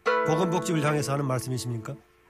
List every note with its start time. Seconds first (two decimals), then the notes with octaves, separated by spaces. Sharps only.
0.06 A3 E4 B4 F6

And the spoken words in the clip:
보건복지부를 향해서 하는 말씀이십니까?